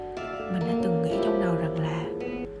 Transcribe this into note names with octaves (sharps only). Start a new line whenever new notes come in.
D5 E5 F5
A#3
F3 E4 G4
B3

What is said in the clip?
mình đã từng nghĩ trong đầu rằng là